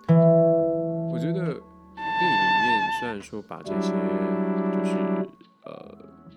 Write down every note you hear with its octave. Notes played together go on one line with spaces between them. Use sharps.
E3
A5
F#3 G3 D4 E4